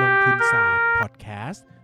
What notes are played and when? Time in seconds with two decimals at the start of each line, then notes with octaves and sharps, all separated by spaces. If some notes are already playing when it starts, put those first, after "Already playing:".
Already playing: G4
0.39 A#4